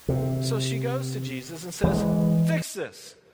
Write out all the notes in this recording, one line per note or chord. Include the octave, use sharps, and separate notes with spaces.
C3
E3 G#3